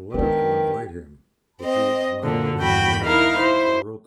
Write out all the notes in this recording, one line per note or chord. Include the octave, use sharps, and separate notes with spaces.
D#3 G#3 B3 D4 D#4 G4
C4 D#5
A#2 D3
E2 G2 F#4 G5 B5
D#4 E4 A#4 F5
E4 C5